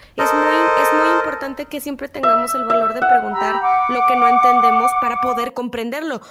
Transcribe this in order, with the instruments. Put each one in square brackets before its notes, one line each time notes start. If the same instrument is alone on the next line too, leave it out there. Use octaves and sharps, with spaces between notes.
[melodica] A4 A#4 C5 D#5
[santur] E5
E5
F#5
[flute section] G4 A#5 B5 E6
F#5 D6